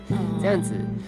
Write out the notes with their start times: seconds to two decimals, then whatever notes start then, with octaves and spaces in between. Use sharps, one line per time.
0.10 A#2 E3 G3 A3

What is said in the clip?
嗯，这样子，